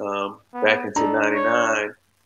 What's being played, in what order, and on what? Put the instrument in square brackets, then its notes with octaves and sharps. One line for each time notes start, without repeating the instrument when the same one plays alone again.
[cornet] B3
[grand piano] D4 [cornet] A4 [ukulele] D#5 A#5 B5
[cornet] C#5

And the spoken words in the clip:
Um, back into 99,